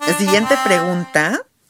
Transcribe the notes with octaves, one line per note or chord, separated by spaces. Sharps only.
D4
D4
C4